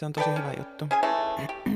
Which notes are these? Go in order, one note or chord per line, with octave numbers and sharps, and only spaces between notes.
A4 B4 D5 G5
C#4
C#4 G#4 G#5
E3 G#3 A3 C#4
G4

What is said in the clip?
se on tosi hyvä juttu.